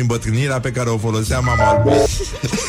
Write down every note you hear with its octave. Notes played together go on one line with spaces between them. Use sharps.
D#2
D#6 B6
D5 D#5 A5 F6
A2
D4 G#4 A4 C#5 E5 F5